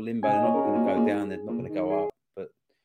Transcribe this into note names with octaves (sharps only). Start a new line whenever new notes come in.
F#2 G#5
G#2 D#5
A#2 C#5
C#3 A#4
G#2 F#4
A#2
C#3 G#4
A#2
G#2
A#2
D#3
G#4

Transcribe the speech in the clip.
of limbo. They're not going to go down, they're not going to go up, but